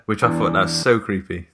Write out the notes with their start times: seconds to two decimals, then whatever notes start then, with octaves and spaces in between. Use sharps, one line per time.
0.22 E2 E3 D4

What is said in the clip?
Which I thought that's so creepy.